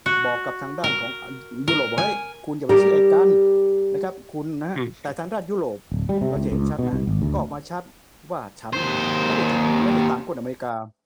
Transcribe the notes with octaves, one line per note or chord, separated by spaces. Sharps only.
F#4
A#4
A#4
G#5
G3 G4 A#4
D1
G3
C3
C#2
C#2
B2
C2
G#1
D2
D#2 C5